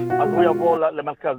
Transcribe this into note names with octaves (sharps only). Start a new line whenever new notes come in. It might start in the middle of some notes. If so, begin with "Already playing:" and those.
Already playing: B2 F4
F#4
G#3
F#4
F4